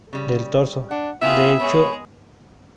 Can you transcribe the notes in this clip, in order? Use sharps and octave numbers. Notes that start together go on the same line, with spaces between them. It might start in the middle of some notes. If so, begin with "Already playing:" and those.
C#3 G3
D4 F#5
C3 B3 E4 F4 G4 G#4 E5
G#3 B3 G#4 C#5 B5